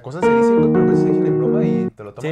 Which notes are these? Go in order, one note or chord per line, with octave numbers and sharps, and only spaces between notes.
A#3 A#4
A#3
D#3
F#3 F#4
D#3
D#3
D#3
A#3
F#3